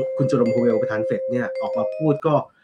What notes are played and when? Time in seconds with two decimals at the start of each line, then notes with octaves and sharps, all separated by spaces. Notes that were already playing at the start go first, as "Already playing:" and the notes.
Already playing: C5
0.46 C5
0.58 B4
0.70 C5
1.55 C5
1.67 C5
1.73 D#5
1.92 D#5